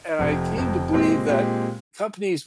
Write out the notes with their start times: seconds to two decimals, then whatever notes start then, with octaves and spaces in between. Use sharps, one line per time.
0.19 F1 F2 C3
0.56 F1 F2 C3
0.93 A#2 G#3 C4 G4
1.29 A#2 G#3 C4 G4